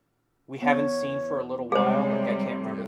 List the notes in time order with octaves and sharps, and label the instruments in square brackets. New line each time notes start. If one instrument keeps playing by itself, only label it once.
[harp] E2 B3 [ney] C#5
[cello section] C3 G3 [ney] G#3 [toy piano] G#4 C5 [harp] C#5 F#5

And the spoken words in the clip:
we haven't seen for a little while. Like I can't remember Yeah.